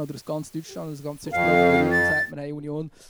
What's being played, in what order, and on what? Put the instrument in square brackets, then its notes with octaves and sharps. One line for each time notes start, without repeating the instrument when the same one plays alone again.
[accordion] F2 [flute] F5
[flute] A6